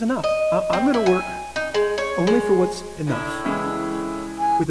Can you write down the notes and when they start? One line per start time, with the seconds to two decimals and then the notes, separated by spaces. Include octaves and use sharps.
0.23 D#5
0.73 C4
0.94 E4
1.06 G#5
1.56 D#4
1.74 G#3
1.98 C#5
2.27 G#3
3.07 A2 D4 E4
3.44 C#3 E3 G#3
4.39 G#5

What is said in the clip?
enough. I, I'm going to work only for what's enough, with